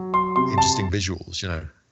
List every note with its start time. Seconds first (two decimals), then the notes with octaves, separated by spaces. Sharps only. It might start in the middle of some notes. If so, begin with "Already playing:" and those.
Already playing: F#3
0.14 C6
0.36 C3 C6
0.58 A5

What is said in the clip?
interesting visuals, you know.